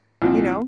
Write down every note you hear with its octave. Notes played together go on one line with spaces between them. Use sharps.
C2 A#2 F3 C4